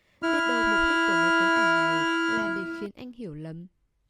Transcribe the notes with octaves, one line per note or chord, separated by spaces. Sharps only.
E4 F6